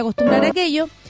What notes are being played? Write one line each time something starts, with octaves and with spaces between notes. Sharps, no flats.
D5
F#2 D#3 G#3 C#4 E4 C#5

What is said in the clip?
acostumbrar a aquello,